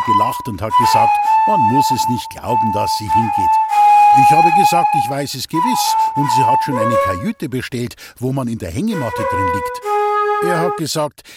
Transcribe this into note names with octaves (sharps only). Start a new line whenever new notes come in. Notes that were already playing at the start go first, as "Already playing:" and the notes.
Already playing: B5
B5
A5
G#5
A5
A5
A5
G#5
A5
G#5
B5
A5
G#5
A5
A5
B5
A5
B4
C#5
C#5
B4
C#5
B4
G#4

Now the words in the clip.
gelacht und hat gesagt, man muss es nicht glauben, dass sie hingeht. Ich habe gesagt, ich weiß es gewiss, und sie hat schon eine Kajüte bestellt, wo man in der Hängematte drin liegt. Er hat gesagt,